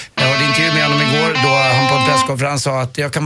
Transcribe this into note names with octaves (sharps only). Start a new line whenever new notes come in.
A3
C4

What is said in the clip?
Jag hörde intervju med honom igår då han på en presskonferens sa att jag kan